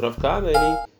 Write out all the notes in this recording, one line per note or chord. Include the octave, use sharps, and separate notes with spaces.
D1
A#4 F5 G#5